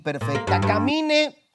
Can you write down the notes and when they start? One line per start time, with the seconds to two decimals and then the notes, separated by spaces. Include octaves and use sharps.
0.21 A#2
0.35 A#3
0.47 G2
0.62 G2